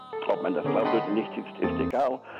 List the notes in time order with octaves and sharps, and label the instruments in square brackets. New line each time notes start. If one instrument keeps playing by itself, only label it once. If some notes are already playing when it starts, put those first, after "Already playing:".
[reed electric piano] A4
D3 B3 C#4 G#4 A#4 D6
D#5 F#5 G5 A5 B5 C6
G3
E2 A#3 C4 A4 D#6 A6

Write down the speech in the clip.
Ob man das glaubt oder nicht, ist, ist egal.